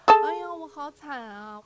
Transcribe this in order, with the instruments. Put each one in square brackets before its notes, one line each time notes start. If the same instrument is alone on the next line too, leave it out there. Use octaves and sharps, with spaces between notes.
[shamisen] G#4 A4 A5